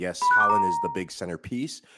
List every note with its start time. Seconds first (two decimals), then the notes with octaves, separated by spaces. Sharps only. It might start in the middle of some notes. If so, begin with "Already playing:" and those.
0.22 B5
0.31 F#6
0.40 D6
0.50 A#5